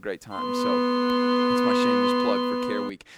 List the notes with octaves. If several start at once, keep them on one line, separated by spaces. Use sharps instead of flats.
B3 C6